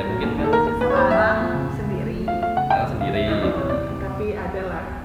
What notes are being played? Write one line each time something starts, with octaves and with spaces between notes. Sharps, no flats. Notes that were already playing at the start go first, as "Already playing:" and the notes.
Already playing: A#4
F#3
D#2
D#2
A4
D#2 A#4
D#2 A#4
D#2 B4
C#5
D#2 C5
F#2 E5
A3
F3
C#3
C#3
C#3
A3
A3
F3 F5
A3 F5
C#3 F#5
A3 G5
C#3
C#3 F5
C#3 E5
F3 D#5
E2 D5
C3 C#5
E2 D5
C3
C3